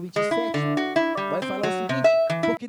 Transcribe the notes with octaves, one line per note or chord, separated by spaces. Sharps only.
G#3
E4
D3
F#4
E4
G3
C4
F#3
C3
E5
E3
E4